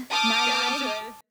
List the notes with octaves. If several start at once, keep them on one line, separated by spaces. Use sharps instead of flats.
A5 D6 D#6 F6 G6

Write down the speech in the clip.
nein, Eventuell.